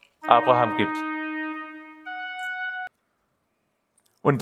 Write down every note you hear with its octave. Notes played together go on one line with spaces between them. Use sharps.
D#4
F#5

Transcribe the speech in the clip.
Abraham gibt. Und